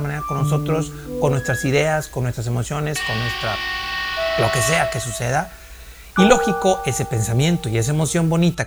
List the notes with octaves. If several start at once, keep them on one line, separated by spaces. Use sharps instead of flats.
D6
D3
B3
G#6
F#4 G4
E5
A#4 G5 G#5 D6 F#6